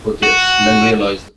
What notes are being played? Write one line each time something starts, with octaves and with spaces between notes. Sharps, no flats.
F#4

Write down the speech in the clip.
put this? And then realized that